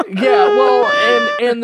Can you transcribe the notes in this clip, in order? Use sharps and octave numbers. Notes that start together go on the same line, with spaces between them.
G#4
D5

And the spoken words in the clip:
yeah, well, and and